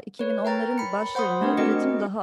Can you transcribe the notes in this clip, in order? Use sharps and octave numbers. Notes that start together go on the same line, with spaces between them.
B4 C#5
A#4 G5 A#5 A6
B5 C#7
C5 F#5 B5 C6 D#6
A3 D4 G4 A#4
C4 F#4 A#4 D#5 C#7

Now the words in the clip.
2010'ların başlarında üretim daha